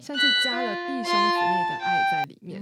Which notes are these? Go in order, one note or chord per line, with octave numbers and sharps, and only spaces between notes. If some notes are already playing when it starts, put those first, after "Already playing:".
F#6 B6
F4
F4 C6
A5
G5